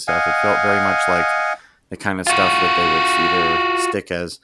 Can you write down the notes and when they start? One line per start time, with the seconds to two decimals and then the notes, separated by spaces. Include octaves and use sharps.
0.08 D#5 F5 F#5 G#5
2.27 F4 F#4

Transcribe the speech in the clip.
stuff. It felt very much like the kind of stuff that they would either stick as